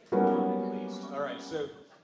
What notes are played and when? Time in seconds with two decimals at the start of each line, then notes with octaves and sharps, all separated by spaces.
0.12 F#3 G3 A#3 B3 C#4